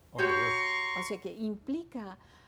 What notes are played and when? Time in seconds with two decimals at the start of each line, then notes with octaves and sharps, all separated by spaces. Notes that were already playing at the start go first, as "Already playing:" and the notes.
0.18 F#4 G4 C#5 A#5 C6 C#6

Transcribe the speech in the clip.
Oh, por Dios. O sea que implica